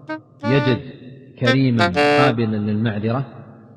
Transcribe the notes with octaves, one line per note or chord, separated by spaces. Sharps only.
D#4
D4
C4
F3
D3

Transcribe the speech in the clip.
يجد كريما قابلا للمعذرة؟